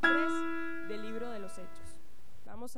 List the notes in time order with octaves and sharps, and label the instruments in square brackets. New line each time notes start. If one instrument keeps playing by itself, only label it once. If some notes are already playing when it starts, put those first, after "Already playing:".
[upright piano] E4 F6 G#6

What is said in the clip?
3 del libro de los Hechos. Vamos